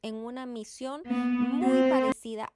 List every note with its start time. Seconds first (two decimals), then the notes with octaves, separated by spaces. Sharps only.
1.06 B3
1.64 C4